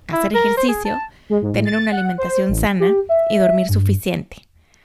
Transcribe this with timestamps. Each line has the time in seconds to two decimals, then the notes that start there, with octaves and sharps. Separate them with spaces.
0.13 E4
0.34 A#4
0.57 C5
0.68 G#4
0.85 A5
1.30 G#3
1.42 G#2
1.53 A2
1.65 A6
1.92 F#5
2.18 C5
2.49 A1
2.80 G4
3.09 E5
3.69 G2